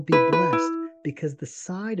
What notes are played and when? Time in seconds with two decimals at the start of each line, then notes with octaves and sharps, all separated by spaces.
0.12 E4 B4
0.33 B4
0.53 E4